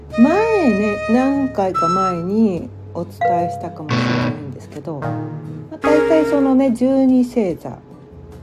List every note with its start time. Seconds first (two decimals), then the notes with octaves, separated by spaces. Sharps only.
0.12 D#5
1.75 E6
3.21 B4 F5
3.91 B2 A3 C#6
5.02 A#2 D#3
5.84 C#4 G#4 A#4